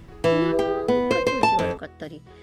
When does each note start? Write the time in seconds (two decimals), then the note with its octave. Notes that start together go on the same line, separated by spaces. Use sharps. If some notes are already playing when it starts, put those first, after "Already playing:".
0.24 E3
0.59 G4
0.88 B3
1.11 C5
1.27 C5
1.43 A5
1.59 F2